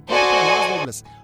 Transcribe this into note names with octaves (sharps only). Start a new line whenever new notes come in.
F#4 A4 C5 D5 D#5 G#5